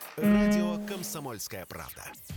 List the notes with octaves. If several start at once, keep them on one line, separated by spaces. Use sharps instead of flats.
G#3